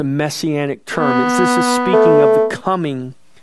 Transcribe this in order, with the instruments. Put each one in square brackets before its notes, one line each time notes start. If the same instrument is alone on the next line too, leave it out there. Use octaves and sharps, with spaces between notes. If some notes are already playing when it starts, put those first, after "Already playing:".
[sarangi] B3
[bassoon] A3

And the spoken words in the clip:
a messianic term. It's, this is speaking of the coming